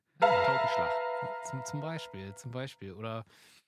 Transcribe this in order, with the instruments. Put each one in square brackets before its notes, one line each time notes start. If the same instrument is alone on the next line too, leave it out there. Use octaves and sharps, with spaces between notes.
[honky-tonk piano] B4 E5 F5 A5 A#5